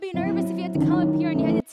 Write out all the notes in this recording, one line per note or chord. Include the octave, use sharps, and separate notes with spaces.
F#3 C4 E4
D#3 F#3 C#4 E4
E3 A3 C#4